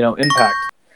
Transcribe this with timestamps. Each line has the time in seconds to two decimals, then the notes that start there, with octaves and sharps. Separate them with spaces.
0.23 A#6
0.30 C#6
0.38 G6